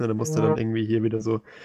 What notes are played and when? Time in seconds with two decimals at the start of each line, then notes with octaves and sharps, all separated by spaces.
0.21 D#3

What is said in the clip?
Ne? Da musst du dann irgendwie hier wieder so